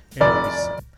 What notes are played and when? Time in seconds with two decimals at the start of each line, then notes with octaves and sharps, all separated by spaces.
0.21 F1 D5